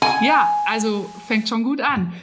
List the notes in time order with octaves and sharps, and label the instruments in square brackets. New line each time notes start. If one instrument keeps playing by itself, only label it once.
[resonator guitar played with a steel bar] G#5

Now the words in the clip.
Ja, also fängt schon gut an.